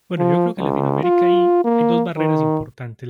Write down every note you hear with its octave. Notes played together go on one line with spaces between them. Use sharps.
F3
C#2
F4
A#3
D#3